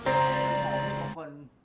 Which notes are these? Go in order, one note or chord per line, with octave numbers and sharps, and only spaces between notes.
C#2 C4 D5 A#5